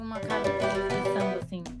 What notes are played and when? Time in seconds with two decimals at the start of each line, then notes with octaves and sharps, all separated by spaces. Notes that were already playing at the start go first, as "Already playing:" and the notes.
0.15 G3
0.30 B3 E4 G4
0.44 G3
0.60 B3 E4 G4
0.75 G3
0.90 B3 E4 G4
1.05 G3
1.20 B3 E4 G4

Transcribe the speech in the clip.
uma casa de, de samba, assim?